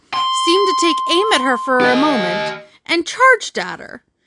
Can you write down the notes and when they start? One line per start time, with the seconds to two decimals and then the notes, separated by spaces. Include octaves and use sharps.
0.14 C6
1.81 G4 D#5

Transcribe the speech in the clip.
seemed to take aim at her for a moment, and charged at her.